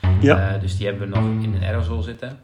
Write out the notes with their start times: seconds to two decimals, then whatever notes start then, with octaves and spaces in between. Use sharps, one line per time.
0.04 F#2
0.17 G#2
0.32 F#2
0.46 G#2
0.60 F#2
0.78 A2
1.15 A2
1.52 F#2
1.77 E2